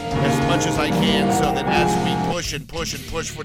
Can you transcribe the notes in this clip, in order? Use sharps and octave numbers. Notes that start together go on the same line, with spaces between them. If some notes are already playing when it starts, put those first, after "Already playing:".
Already playing: E1 F5
D#2 C#3
G#2
E3 G3 A#3
F5
C2 F#5
G5
C3 F3 G#3 G#5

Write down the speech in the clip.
as much as I can so that as we push and push and push for